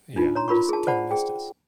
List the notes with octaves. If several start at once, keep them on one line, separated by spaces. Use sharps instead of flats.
D4 D#4 F4
C#5 A#5 C6
F4 A#4 B5 C#6
G#4 A5
C5 D5 F#5 A5 B5
G#4 G5